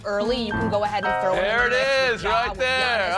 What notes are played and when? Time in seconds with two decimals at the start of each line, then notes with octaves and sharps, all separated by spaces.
0.21 A#3
0.51 F2 A2 A5 G6
0.73 G#5
1.03 C5 D#5 F#5 A#5 E6 G6
1.59 E6 F#6 G6 A#6